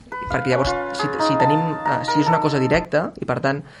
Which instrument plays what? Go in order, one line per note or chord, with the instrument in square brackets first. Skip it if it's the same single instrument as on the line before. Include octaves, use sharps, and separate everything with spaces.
[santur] B4
F5
C#4
F4
G#4
D#4
A5
A#5
A#4
A4